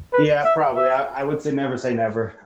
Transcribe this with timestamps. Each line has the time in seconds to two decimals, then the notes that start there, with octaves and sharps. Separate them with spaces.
0.13 B4
0.44 E5
0.76 E5